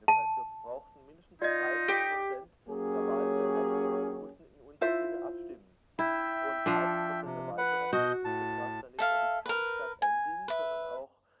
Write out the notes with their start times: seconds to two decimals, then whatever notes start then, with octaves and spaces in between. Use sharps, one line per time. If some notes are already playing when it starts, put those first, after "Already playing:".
0.08 A5
1.42 D#4 F4 D5 D#5
1.88 G4
2.69 F#3 A#3 C#4 G4 G#4
4.81 E4 F4 C5 E5
5.99 E4 E5 G5
6.66 F3 D4
7.25 C3
7.58 B4 F#5
7.93 B2 F#4 D#5 G6
8.25 A2 A5
8.99 A4 E5 F5
9.46 A#4 B4
10.02 G#5
10.48 B4 E5